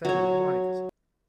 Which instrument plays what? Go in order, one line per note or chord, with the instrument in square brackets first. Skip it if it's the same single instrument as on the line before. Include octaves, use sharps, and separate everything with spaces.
[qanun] F#3 C#5